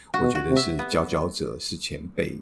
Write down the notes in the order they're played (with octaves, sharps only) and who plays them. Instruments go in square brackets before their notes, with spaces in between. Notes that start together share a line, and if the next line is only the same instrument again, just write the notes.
[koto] F#4
[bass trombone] B2
[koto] F#4
[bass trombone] C3
[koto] E5
B3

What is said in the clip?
我觉得是佼佼者，是前辈。